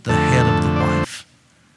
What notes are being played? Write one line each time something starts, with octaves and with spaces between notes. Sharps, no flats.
F2 D3 A3 A4
D5
C5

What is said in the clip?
the head of the wife,